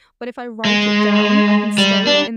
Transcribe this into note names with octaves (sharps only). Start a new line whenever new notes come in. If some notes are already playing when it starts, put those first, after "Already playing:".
G#3
G3
D4